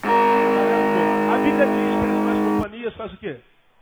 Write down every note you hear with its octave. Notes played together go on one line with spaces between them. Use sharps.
G#2 A#4